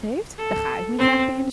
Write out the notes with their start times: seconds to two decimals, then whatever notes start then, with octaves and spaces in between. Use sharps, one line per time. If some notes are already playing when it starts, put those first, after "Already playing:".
0.38 A4
0.99 C4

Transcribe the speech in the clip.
heeft, daar ga ik niet graag bij in de